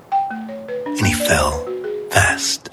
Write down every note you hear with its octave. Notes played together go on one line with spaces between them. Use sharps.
G5
A3
C#5
B4
D4
A#3
D5
C5
B4
F#4
G#4
C#4